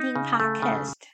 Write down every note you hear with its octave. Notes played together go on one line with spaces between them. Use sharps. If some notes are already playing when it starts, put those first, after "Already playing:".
Already playing: D#4
C#3
A3
C#3